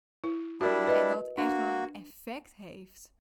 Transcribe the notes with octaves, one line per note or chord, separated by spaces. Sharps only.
E4
G3 D4 E4 F#4 A#4 D5
B4 D#5
A#3 D4 F#4